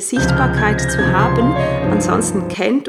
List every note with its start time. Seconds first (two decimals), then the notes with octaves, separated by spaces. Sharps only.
0.16 C#2 C3 F3 G6
0.28 F6
0.37 G6
0.57 G#6
0.78 A#6
0.89 G6
0.98 C#2 C3 F3 G#6
1.19 C6
1.40 F5
1.56 C#5
1.60 D#5
1.81 G2 F3 C4 D#4 C5